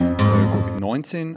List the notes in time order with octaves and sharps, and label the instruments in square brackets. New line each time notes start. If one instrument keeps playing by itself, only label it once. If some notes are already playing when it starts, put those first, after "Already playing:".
Already playing: [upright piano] F2
[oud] G#2